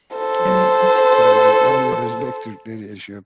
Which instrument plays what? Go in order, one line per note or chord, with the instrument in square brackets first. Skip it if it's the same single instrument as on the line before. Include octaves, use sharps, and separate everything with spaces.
[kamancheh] A4 C5